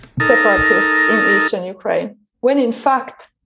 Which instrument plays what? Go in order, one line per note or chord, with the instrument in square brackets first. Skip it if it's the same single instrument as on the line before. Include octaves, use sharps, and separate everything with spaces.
[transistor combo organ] D#4 A4 A#4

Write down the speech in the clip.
separatists in eastern Ukraine, when in fact,